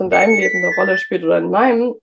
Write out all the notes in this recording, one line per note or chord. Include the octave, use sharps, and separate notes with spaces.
C#7
B6
A6